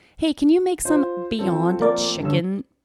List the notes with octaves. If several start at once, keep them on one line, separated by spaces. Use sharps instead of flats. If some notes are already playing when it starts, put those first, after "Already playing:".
F4 C5
F3 C4 A4
A#3 A#4 D5
G2 D3 C#4 E6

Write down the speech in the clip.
"Hey, can you make some Beyond Chicken